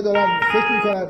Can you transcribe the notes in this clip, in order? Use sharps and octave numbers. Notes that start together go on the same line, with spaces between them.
A#4
A#4
G#4